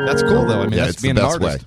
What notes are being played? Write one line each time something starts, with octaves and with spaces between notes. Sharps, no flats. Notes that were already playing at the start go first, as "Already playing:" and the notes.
Already playing: C#3 C#4 F6 G6 G#6
A#3
F3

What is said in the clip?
That's cool, though. I mean, yeah, that's it's being the an best artist.